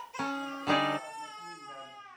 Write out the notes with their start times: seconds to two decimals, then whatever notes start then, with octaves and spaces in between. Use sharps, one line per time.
0.19 C#4
0.67 D3 G3 D#4 G#4 D5